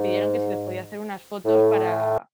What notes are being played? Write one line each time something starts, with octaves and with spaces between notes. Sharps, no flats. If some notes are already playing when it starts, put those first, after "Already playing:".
Already playing: G#2
A2